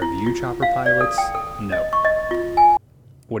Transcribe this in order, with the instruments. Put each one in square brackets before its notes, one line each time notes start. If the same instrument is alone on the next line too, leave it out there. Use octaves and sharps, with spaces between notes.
[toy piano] E4
F4
F5
D5
A4
G5
A4
D#5
C#6
D#5
F4
G#5